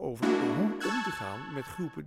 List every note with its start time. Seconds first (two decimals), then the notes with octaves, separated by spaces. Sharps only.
0.22 G#3 A#3 D4 E4 F#4
0.80 A5 C#6 E6 F#6 G#6